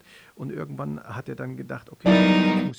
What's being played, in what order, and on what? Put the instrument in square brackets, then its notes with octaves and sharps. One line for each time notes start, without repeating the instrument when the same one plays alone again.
[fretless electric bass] F#3 [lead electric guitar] G3 B3 [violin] D#4 A#4 [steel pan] E4 D5